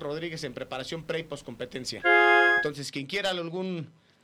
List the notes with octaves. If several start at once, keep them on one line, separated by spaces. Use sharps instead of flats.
F4 G#4 C5 F5 G#6